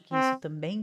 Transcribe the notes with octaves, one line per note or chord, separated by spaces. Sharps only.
C4